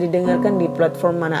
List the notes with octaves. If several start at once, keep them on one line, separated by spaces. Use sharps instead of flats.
C#3 F3 B3 D4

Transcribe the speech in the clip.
didengarkan di platform mana